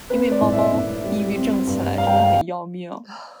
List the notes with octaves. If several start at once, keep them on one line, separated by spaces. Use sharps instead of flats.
C4 B4
D5
A2
E5
A2
G3
C4
G2
G2 F5
G5
F5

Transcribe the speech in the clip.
因为猫猫抑郁症起来真的很要命。